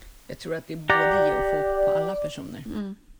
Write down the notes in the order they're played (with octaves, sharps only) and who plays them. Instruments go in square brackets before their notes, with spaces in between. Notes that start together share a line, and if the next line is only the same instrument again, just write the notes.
[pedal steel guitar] G4 F#5 A#5 [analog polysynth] D5